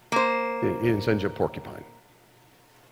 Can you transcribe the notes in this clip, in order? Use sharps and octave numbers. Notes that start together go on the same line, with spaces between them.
A#3 C5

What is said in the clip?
He, he didn't send you a porcupine,